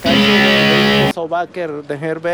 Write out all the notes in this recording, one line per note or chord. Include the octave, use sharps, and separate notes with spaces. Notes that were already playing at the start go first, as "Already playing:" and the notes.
G#3 C#4